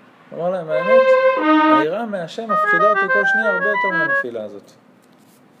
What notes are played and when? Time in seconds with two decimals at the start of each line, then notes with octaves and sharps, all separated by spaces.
0.75 C5
1.41 D#4
2.50 D#5
2.66 G#4
2.80 D#5
2.95 G4
3.09 C5
3.23 G5
3.44 A#4
3.60 C#5
3.74 B5
3.90 E4
4.08 C#5